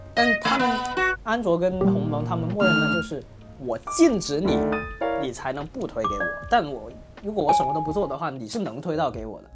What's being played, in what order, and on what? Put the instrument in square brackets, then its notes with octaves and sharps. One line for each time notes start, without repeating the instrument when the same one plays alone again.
[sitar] D#5
A3
B3
F#4
[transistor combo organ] A#2 [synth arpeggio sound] G3 G4
[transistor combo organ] D3 D#3 [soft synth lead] A3 [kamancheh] F6
[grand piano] D6
D2 D#3 A3 D5 F#5
D#6 A6 D#7
E4 A#4 C#5 D5 F5
[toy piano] D6
D5
G#5